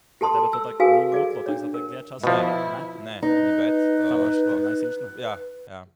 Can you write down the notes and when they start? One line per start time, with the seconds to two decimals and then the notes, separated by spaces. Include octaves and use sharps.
0.21 G4 A4 A5 C6 D#6
0.53 E6
0.80 F#4 G#4 A4 B4 F5 G#5
1.12 G#4 D5 D6
1.46 D4 C#5
1.74 A#4
2.24 B2 F3 E4
3.22 D#4 B4